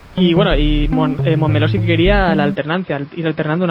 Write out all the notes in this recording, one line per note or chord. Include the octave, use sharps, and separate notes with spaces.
F#3
E3
D#1
C4
C#3
A2
A2
F#1
G3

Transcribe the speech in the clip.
y bueno, y Mon, eh, Montmeló sí que quería la alternancia, al- ir alternando un